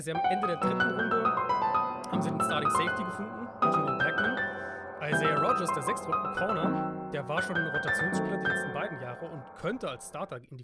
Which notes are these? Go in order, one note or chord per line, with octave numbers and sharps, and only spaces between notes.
G5
F#5
D#6
B2 F#3 B3 E6
F#6
G6
E6
D#6
C6
B5
A5
D#6
A2 F#3 C4
E6
F#6
D#6
C6
F#6
E3 G3 C4 D#6
D#6
E6
G6
F#6
G6
A6
E3 G3 B3 G6
E6
E6
D#6
C6
C6
D#6
E6
F#6
E6
D#3 F#3 C4
F#6
G6
G6
A6
A6
D#3 F#3 A3 C4
G6
A6